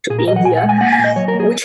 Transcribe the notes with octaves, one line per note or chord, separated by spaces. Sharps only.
A#2 G#4
A#4
A#2 D#5
F#5
A#2 G#5
F#5
G#3
G#5
A#3 F#5
G#5
A#2
D#5
F#3 C#5
A#4
A#3
G#4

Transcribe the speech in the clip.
to India which